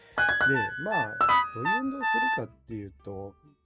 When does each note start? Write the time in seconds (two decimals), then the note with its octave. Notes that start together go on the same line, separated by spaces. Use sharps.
0.18 G#5 F#6
0.29 G#6
0.41 F#6
0.55 A5
0.91 A5
1.21 E6
1.29 B5 D#6
1.66 A5
2.03 A5